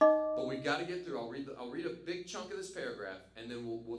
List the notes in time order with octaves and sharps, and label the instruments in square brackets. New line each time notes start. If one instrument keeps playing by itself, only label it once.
[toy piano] D#4 D#5 D6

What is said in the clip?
But we've got to get through. I'll read, the, I'll read a big chunk of this paragraph and then we'll, we'll